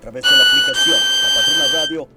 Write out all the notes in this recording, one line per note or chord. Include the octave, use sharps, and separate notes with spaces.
F#6
G6